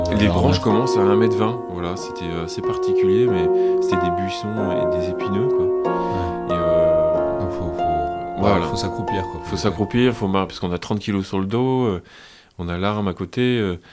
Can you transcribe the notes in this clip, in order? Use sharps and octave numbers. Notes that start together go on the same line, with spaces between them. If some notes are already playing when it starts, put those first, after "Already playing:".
Already playing: A3 C4 D#4
A#3 F4 F#4
A#3 F4
F#4
F#3 A#3 F4
F4
F#3 A3 C4 D#4
F#4
F3 A#3 C#4 F4 C#5
D#5
A3 C#4 F4
F5
A#3 F4
A5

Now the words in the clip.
les branches commencent à 1m20. Voilà, c'était assez particulier, mais c'était des buissons et des épineux, quoi. Et Donc faut, faut, voilà. faut s'accroupir, quoi. Faut s'accroupir, faut parce qu'on a 30 kilos sur le dos on a l'arme à côté, euh,